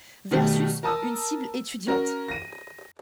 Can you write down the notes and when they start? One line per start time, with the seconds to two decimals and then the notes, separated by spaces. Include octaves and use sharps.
0.31 B2 D#3 F#3 G3 A3
0.83 A#4 A5 D#6 E6
1.87 C#4 F#4 A#4
2.28 A#6 D#7